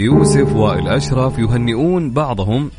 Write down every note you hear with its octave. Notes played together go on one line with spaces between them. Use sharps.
D2 G3 G#3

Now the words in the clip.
يوسف وائل أشرف يهنئون بعضهم